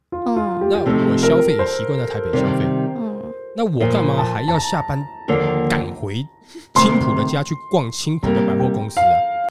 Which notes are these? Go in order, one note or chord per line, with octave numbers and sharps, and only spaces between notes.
F4
F4
G4
G4
C3 F3 A3 D#4 A4
A#4
C5
C3 D#3 G3
A#2 F3 A#3
A5
A5
A#5
D#2 D3 F3 A#3
D2 C3 D#3 C6
C3 G3 A#3 A#5
G5
F5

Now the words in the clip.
嗯，那我消费也习惯在台北消费。嗯，那我干嘛还要下班赶回青浦的家去逛青浦的百货公司啊？